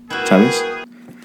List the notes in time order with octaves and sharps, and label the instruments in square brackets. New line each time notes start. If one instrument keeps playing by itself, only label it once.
[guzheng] E4 F#4 [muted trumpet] G#4 [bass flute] A#4 [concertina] B4 G5